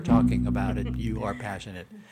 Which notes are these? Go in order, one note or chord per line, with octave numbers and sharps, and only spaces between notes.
B1 B3